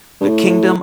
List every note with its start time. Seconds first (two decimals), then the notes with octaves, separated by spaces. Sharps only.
0.21 G2
0.28 A2